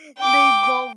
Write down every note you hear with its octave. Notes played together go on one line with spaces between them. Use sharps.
G5 D6